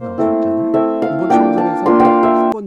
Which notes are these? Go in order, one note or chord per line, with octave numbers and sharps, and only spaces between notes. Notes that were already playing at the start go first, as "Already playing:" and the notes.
Already playing: A#3 C5
A3 C4 E4
A3 C4 E4 E5
F5
A#3 D4 F4 G5
A5
A#3 D4 F4 C6
G5
F5
E5